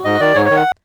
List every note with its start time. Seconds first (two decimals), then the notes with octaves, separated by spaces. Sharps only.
0.05 G#2 D#5
0.20 D#3 D5
0.35 G#2 C#5
0.46 C#5
0.51 D#3
0.56 F#5